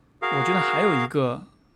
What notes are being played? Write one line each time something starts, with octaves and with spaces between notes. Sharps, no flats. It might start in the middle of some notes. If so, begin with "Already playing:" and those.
F#4 G#4 A#4 F5